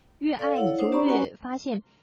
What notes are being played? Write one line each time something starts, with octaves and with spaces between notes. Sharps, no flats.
A4 D5 F5
E4 C#5 F#5
D4 D#4 C5
C#4 G4 D5 A#5 B5 C#6
C#4 F#4 B4 F#5 G#5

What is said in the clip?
越爱你就越发现